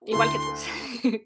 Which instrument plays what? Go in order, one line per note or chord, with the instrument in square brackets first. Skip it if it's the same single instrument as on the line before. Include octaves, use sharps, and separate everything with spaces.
[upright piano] D2 D3 A3 E4 A4 [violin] C6